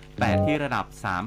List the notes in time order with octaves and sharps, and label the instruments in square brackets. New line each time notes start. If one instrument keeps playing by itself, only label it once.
[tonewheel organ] G#2
[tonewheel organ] G2 [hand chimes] G#4 C5 D#5 G5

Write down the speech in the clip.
แตะที่ระดับ